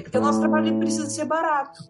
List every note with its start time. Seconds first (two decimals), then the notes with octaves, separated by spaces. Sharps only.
0.14 A2